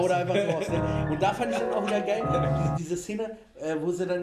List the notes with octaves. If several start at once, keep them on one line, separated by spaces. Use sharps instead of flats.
D1 D#4
A6
C#5
F4 F#4 B4
B4 F#5
D2 C#3 C4 E5 D#6